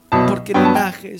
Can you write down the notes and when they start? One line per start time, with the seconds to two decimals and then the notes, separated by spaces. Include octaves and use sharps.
0.12 C2 B2 F#3 A5
0.54 G2 F#3 B3 G5
0.65 A5
0.75 G5